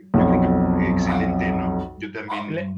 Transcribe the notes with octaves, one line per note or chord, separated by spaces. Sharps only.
B1 F2